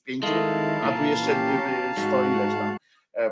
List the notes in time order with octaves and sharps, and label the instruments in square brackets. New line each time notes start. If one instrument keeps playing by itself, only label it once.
[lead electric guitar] D#3 G#3 [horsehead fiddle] E4 [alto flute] A4 [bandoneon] F5 A5
[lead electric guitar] A#2 E3 [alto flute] A#5
[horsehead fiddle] C#4 G4
[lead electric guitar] G#2 [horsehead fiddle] F#4